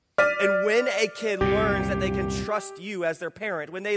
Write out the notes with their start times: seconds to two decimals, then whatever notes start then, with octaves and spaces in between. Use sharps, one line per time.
0.18 D5 F6 B6 D#7
1.41 C2 F#2 A#2 G4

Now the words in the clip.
And when a kid learns that they can trust you as their parent, when they